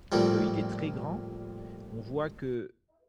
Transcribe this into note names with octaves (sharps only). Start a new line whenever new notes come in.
A1 A#2 F3 G3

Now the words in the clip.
euh, il est très grand. On voit que